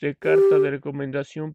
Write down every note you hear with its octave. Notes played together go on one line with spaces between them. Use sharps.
G4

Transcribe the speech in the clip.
de carta de recomendación